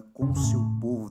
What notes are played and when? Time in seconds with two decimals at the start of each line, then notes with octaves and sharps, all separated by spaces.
0.22 C3
0.29 F2
0.36 C#3
0.43 A2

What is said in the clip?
com o seu povo